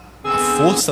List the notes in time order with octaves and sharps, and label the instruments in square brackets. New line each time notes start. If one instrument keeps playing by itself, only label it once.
[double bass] D3 B3 [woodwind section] C4 [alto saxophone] G#4 [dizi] E6